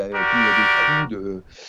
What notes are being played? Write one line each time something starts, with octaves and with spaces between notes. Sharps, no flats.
F#4 G4 A#4 D5